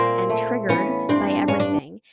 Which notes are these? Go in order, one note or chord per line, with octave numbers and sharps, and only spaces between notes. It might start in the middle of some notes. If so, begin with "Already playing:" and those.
Already playing: A#2 A#3 C4
A3
E3 B3 C#4
G2 C4 D4
G2 C#4
D4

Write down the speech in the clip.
and triggered by everything.